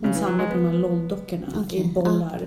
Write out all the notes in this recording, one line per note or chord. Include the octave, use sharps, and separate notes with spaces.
C#3
E3
F#3
G#3
B3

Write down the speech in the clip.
Hon samlar på de här LOL-dockorna Okej, i bollar.